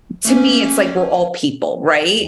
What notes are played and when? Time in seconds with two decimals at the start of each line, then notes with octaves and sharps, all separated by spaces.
0.25 A3 A#3 C#4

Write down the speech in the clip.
to me, it's like we're all people, right?